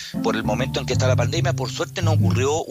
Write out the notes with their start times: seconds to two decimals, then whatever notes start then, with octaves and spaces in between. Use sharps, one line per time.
0.14 F3 A3 B3 C4
0.44 D2 C3 A#3 D4
0.92 D2 G#2 F3 C4
1.37 C3
2.03 G#2 D3 F3